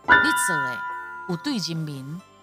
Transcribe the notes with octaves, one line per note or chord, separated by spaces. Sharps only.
B5 F6 F#6 A6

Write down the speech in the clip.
你做诶，我对人民